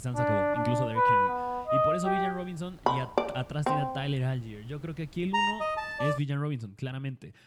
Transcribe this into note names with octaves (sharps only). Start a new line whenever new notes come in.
D4
D4
B4
B3
D#5
G4
B5
D5
C4
A#5
D#5
A5
D5